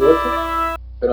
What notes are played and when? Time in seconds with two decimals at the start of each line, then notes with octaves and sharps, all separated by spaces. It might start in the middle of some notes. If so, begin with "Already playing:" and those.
Already playing: E4 D5
0.32 D5
0.37 E5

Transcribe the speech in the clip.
8, pero